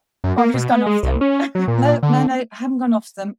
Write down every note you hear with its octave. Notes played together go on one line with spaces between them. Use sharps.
F#2
A#3
B2
B3
G#3
C2
C#4
F#3
A#2
D3